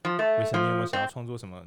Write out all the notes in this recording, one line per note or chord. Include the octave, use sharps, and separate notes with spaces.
F3
A3
F3
C4